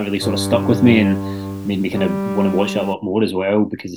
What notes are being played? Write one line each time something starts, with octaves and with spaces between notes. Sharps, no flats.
G2
G3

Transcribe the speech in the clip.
really sort of stuck with me and made me kind of want to watch it a lot more as well because the